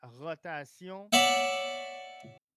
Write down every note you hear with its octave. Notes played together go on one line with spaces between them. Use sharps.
C#5 D5 E5 F#5